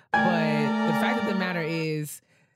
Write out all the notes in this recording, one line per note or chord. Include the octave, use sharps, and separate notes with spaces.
A3 A#4 D5 G5 G#5 G#6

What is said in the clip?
But the fact of the matter is,